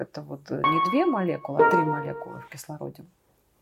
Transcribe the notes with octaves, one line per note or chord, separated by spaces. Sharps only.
C#6
A#4